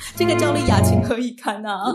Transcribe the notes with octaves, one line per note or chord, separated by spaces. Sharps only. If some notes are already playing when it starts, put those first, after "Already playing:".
A2 A3 F4
F#2 A#2 G#3